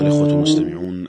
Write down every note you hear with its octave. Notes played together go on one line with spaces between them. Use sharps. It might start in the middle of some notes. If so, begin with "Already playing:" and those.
Already playing: D3
D#3
F3